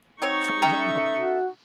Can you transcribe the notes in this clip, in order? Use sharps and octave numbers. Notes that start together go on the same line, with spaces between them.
F#3 C4 D#4 C#5 C#6
C#4 A4 E5 G5 A#5
F#4